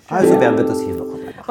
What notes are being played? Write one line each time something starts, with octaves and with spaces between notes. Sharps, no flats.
C4 D#4 G4 A4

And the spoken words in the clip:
Also werden wir das hier noch einmal machen.